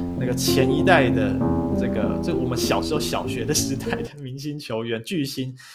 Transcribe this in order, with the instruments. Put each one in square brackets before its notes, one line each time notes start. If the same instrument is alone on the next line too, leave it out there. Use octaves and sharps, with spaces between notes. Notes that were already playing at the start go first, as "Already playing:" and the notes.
Already playing: [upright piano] F2
F1
F1 F4
G4
F4
F1
F1
E2
G3
E2
E3 G4
F4
E2 E4
E2 F4
A1 G4
A1
A#3